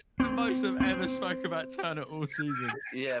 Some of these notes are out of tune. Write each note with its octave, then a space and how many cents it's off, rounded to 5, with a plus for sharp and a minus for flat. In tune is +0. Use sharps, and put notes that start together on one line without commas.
C4 -25
C4 -10